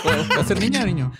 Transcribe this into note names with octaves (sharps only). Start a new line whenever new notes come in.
G#2
E2 A#2 E3 F#3
G3 D4
A1 D2 C3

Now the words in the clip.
¿Va a ser niña o niño?